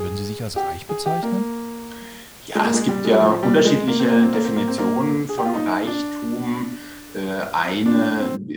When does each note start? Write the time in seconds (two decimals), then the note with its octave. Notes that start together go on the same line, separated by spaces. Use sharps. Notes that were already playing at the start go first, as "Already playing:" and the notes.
Already playing: G#4
0.56 G4
0.89 G#4
1.06 G4
1.23 A#3
2.55 G#3
2.64 A#3
2.74 G#3
2.88 G3
3.05 G#3
3.13 G3
3.21 F3
3.43 G3
3.65 G#3
3.88 A#3
3.99 C4
4.10 A#3
4.21 C4
4.33 A#3
4.45 C4
4.56 A#3
4.67 C4
4.78 A#3
5.29 G#4
5.38 G4
5.46 F4
5.54 D#4
5.87 D4
7.86 D4
8.19 C4